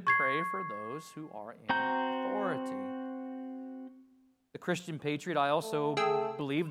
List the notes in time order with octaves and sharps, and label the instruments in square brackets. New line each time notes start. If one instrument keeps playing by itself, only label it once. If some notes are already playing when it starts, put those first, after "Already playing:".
[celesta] C#6 G#6 C7
[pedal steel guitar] C4 F#4 A#5 G6
[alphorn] A3
[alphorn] A3 [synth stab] G#4 G5 E6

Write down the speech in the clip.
pray for those who are in authority the Christian patriot, I also believe